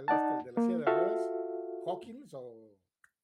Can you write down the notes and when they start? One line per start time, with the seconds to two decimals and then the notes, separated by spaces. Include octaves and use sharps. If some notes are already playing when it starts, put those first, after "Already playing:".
0.08 D#4 D5 F#5 A5
0.57 A#3
0.87 F4 F#4 A4 E5 F5